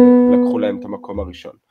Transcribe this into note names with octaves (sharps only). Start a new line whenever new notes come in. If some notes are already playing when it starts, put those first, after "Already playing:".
Already playing: B3